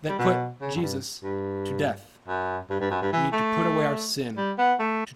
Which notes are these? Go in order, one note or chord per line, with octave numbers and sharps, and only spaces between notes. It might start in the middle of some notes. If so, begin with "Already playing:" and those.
G3
B2
C#3
F#2
G2
G2
F#2
G2
G2
F#2
G2
E3
A3
G3
B3
A3